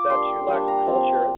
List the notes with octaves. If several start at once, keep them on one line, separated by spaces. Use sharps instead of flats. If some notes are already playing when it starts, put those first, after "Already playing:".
Already playing: F4 D6
G3 A#3 D4 C6
G3 A#3 D4
A#5
F3 C4 F4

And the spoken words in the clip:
that you lack a culture